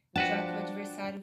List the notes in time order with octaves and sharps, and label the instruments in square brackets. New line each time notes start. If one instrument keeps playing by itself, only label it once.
[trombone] F3 [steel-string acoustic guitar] D4 [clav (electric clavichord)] F#4 B4 A5 [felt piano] F#5 G5 E7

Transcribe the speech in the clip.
já que o adversário